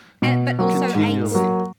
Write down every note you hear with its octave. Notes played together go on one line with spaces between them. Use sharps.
B2
F#3 A#3
G#2
F#3 A#3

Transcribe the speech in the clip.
Uh, but also continually. eight